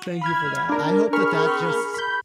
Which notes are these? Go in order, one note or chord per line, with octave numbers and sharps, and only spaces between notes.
B5 F6 G#6
D4 A#4
G#4 A#4 B5 C#6 F6
B5 G6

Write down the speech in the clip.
Thank you for that. I hope that that Ah. just